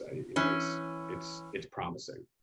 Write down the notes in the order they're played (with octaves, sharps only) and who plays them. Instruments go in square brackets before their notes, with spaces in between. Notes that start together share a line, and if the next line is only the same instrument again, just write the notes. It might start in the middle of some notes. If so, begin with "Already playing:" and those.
[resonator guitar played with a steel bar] E3 C#4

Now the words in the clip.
I, you know, it's it's it's promising.